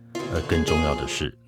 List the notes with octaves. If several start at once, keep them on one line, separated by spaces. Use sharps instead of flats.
F4
D2 F#4
F#4
D3
G#4
D2 G#4
F3